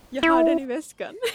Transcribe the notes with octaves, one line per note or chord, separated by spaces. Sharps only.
E4